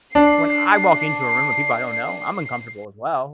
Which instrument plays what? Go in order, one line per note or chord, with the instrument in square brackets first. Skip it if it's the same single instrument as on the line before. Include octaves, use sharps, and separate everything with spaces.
[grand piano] D4 [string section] C7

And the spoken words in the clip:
When I walk into a room with people I don't know, I'm uncomfortable as well.